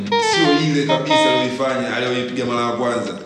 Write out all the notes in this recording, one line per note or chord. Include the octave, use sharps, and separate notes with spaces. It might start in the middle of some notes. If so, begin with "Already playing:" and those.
A#4
A4
G4
F4
D#4
D#4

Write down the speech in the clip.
sio ile kabisa aliyoifanya aliyoipiga mara ya kwanza.